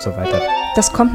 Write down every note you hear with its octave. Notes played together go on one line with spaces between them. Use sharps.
F#4
D5
F#5
A5
A#5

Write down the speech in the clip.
so weiter. Das kommt